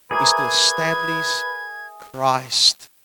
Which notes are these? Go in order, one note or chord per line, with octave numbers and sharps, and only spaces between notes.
G#4 A#4 B4 D5 E5 G#6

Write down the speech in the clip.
is to establish Christ